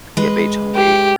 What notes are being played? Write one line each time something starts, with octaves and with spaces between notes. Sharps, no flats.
G#3 B4
G4